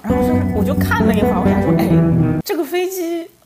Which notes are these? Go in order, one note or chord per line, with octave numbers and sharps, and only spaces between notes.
F#2 B3
F#2
F#2
F#2
F#2 A3
F#2 B3
F#2 G3
F#2 E3
E2 E3
B2
D#3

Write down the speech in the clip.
然后就是我就看了一会儿，我想说，哎，这个飞机